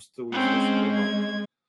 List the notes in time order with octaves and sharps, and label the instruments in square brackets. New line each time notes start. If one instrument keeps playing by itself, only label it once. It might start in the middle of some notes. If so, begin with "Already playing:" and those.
[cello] G#3 [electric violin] C4 C#4
[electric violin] G#6